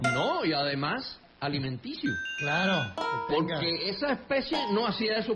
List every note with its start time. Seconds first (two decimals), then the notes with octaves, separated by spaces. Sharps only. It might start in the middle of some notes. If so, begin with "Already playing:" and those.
0.04 F5
2.06 G6
2.25 F7
2.38 D#7
2.51 G6
2.66 F#6
2.98 E4 A#4
4.53 G3 G#5 A#5